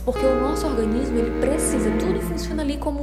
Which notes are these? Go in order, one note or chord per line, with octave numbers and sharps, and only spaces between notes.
D#2 G#4
F3 A3